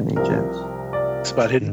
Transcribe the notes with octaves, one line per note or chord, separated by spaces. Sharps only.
C2 C3 F3 A#4
D5